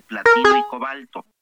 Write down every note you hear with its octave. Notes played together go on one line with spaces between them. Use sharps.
A#4
G#4